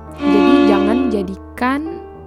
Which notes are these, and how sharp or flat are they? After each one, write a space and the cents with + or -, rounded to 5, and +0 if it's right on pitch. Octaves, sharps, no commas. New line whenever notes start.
D4 -45 F4 +20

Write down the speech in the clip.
Jadi jangan jadikan